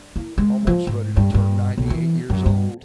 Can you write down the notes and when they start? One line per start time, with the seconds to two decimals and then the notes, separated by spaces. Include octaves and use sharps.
0.16 E4
0.38 G#3
0.67 F3
0.87 G#2
1.17 G2
1.35 G2
1.78 B1
1.90 E3
2.30 F#2
2.46 G2